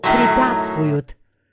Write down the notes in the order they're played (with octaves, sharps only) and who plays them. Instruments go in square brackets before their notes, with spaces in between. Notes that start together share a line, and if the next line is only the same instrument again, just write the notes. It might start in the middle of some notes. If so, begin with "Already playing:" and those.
[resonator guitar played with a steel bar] F#2 A2 D#3 F#3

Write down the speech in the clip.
препятствуют.